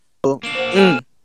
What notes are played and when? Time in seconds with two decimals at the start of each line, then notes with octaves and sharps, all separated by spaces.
0.43 A#3 D4 D7 E7 F#7
0.55 C5 F#5
0.77 A4 G#5 F6 E7